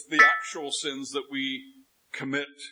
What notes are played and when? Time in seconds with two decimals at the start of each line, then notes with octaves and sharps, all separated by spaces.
0.19 E6 A6 B6 C#7